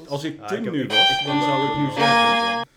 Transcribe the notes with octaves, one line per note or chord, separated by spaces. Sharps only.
G5
D4
A#3 G#5